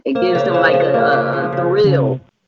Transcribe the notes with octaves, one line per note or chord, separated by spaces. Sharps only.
A#3 C5
C#3 C#5
F3 C5
C#3 C5
A#3
C#3
F3
C#3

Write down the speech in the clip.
It gives them like a, a, a thrill.